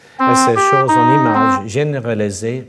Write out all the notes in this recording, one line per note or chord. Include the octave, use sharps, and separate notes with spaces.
C4
G4
D#4
C4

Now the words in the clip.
et ces choses en images généralisées